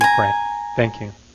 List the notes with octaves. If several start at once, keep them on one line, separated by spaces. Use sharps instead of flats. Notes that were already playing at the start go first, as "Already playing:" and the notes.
G#5 A#5